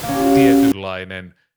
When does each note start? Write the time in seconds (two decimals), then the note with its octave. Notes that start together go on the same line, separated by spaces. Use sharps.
0.03 A#3
0.09 C#4
0.14 G4
0.20 F4
0.25 F#4